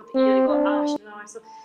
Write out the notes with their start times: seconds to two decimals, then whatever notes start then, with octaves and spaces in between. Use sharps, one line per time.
0.15 C4
0.48 D4